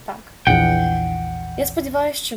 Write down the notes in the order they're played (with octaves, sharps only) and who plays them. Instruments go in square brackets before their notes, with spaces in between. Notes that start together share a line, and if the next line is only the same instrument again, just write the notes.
[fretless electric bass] A#1 E2 [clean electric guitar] F#5 G5